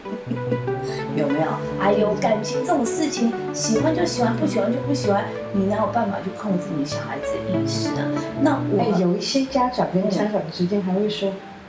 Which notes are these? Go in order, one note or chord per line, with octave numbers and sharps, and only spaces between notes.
G3 B4
B2
B4
B2 B4
C#3 G4
A3
A4
C#3
D3 B4
A3
D3
G3
D3
D3
C#3 A4
A3
F#4
C#3
G3 G4
F#4
D3
D4
D3
D4
C#5
B2 B4
A3
B2
G3
B2
B2
A2 B4
A3
D5
A2
G3
A2
A2
A3
D3
D3
A2 D5
A3
C#5
A2
C#3 E4
A3
D4
C#3
A3 E4
B2
D4
B2